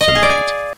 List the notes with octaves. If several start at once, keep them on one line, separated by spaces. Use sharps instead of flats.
D#5
F5
G#4
D5
G#5